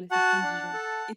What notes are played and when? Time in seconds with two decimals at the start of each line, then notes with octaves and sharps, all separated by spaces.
0.11 F#4 F#5 A5
0.42 D4
0.73 A4